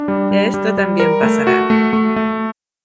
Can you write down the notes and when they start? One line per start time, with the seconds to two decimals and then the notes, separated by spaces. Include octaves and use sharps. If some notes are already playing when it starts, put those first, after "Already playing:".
Already playing: D4
0.08 G3
0.31 G3
0.54 G3
0.77 G3
1.00 A#4
1.23 A3
1.47 F#4
1.70 A3
1.93 A3
2.16 A3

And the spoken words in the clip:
Esto también pasará.